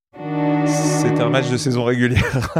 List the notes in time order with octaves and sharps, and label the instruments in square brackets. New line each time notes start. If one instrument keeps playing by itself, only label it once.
[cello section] D#3 D4 F#4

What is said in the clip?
C'était un match de saison régulière.